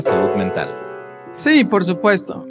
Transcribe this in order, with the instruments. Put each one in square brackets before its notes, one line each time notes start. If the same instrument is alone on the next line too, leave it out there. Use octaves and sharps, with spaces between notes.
[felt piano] F#4 G#4 A4 B4 C#5 E5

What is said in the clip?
salud mental. Sí, por supuesto.